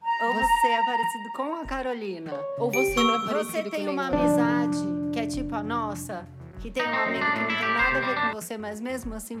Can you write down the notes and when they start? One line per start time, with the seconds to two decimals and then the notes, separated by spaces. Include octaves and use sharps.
0.02 A#5
2.32 C#5
2.58 C#3
2.73 G4 D7
2.97 A#3 C#6 E6
4.13 F1 D3 F3 D4
6.80 D#4
6.93 C4
7.06 F#2
7.21 D4
7.35 A2
7.50 E4
7.62 G4
7.79 C5
7.91 C3
8.03 G3
8.17 D4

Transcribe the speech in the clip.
Ou você, é parecido com a Carolina? Ou você não é parecido Você com tem nenhuma uma amizade que é tipo a nossa, que tem um amigo que não tem nada a ver com você, mas mesmo assim